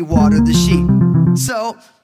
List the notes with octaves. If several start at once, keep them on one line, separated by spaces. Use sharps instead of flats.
E1 A#3
G#3
C#2 A#3
F3
C#2
F3
C3 G3
F3
C3 E3
F3